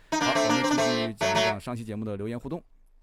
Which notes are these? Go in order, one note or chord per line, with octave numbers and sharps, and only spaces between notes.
D#4
A#3 D4
A3 C4
A#3 D4
C4
D4
A3 C4
F#3 A3
F#3 A3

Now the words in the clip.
好，我们继续讲一讲上期节目的留言互动。